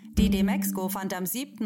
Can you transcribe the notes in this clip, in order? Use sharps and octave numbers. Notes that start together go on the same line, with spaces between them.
G3 G#3